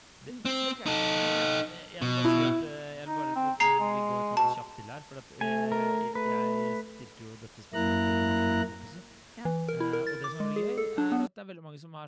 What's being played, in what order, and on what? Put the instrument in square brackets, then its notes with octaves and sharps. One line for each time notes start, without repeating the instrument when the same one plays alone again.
[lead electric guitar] C4
D#4 A4
B2
[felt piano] E4
[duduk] D#4
C4
[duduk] G#4 [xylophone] A#5 C7
[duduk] G#3
[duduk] B2 [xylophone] A5
[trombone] A3 [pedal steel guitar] G#5
[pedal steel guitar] A#4
[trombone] A3 [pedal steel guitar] B4
[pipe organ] F#2 A#3 E4 A#5 F#6
[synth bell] E3
A#4
E4
A#4
A6
D6
G#3
G#4
A4
D4
B3